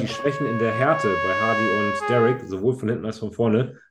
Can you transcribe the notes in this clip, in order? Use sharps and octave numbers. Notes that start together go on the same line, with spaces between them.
C#5
C#5
G#4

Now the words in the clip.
die Schwächen in der Härte bei Hardy und Derrick, sowohl von hinten als von vorne,